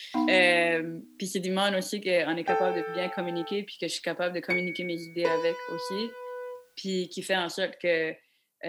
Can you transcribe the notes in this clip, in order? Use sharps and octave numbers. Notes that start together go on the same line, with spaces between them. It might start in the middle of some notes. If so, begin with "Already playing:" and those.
B3 D#4 F5 B5
A4 G5
C#7
B4